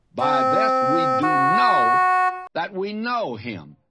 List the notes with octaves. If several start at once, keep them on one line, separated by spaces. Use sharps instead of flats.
C4
F#4